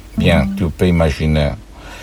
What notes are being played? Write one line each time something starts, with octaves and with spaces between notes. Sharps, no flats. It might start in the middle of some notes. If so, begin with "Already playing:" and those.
A3
C#3
F#3
G3